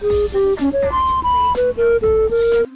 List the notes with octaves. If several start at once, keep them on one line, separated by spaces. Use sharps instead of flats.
G#4
G4
C#4
C#5
C6
B5
B4
A#4
A4
A#4